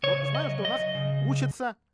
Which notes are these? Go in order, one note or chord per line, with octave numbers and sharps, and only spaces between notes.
C#3 C#5
D#5
F#3
D#5
C#3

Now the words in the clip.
Но знаю, что у нас учатся